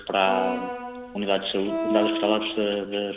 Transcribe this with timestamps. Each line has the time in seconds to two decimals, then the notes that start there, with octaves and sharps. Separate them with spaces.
0.25 B3
1.68 E4